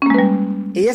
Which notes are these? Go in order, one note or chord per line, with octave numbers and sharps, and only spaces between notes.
G3 G#3 A#3 C#4 B4